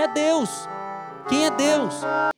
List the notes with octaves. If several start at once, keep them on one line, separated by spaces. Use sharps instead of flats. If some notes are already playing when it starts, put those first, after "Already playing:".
Already playing: G4 A4
C#3
C#3
E3
G3
E3
C#3
C#3 F#4 G#4
G3
C#3 D4 E4
C#3
C#3 C#4 D#4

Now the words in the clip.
é Deus. Quem é Deus?